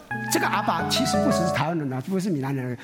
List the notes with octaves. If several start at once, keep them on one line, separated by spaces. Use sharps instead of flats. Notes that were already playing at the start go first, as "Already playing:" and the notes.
B2 A3 G#5
A5
B2 A3 G#5
G#5
F#2 D3 G#3 F#5
E5
F#2 D3 G#3 D5
C#5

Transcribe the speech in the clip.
这个阿爸其实不只是台湾人啊，不是闽南人。